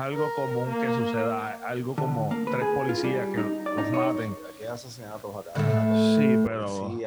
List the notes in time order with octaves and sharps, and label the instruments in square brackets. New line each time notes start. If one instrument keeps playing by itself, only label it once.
[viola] A#4
A#3
[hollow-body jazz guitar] D3
A#3
B4
G#4
F4
G3
D#4
D5
D#4
C#5
[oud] A2 A3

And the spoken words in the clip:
algo común que suceda, algo como tres policías que los maten. aquí hay asesinatos acá. sí, pero